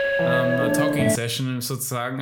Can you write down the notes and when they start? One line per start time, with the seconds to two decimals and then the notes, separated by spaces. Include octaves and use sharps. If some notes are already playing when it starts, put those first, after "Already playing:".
Already playing: C#5
0.19 E3
0.59 A3 D4
0.99 A2 E5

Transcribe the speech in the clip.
ähm, Talking Session sozusagen.